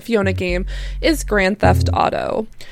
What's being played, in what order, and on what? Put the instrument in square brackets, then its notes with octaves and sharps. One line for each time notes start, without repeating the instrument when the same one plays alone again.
[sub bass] F#2
F#1
[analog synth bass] F2 [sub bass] B2